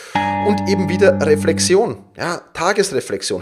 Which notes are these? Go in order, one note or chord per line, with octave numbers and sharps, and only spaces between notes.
G2 D4 G#5 A#5